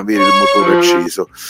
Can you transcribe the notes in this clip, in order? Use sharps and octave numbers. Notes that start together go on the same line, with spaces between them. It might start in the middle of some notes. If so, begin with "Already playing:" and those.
C#5 C#6
F3